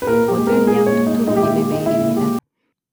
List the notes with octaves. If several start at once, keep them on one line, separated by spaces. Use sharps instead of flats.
B4
A#2 A#4
A#2 G4
G#3
A#4
G#3
A#2 G#4
A#2 C#5
G#3
D#4
G#3
A#2 D#4
G4
A#2 E4
G#3 G4
G#3 D#4
A#2 E4
A#2
G#3 G4